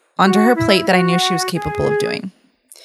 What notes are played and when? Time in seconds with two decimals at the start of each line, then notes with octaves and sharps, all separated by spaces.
0.22 F#4
0.55 E4
0.88 F#4
1.55 G#4